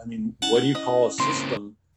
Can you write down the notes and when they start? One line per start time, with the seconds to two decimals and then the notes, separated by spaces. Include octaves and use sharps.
0.42 C#4 E4 F#5 A5
0.75 D#5
1.20 C#3 A#3 C4 C6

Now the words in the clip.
I mean, what do you call a system